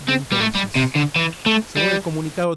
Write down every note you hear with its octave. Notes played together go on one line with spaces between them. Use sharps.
C4
G3
A3
G3
C3
D3
E3
A3
G3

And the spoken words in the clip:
de intereses. Según el comunicado